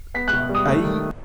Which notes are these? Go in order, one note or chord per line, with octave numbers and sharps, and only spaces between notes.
B3 B6
B2 F#6
G3
D#6
A3
D#3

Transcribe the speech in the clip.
ahí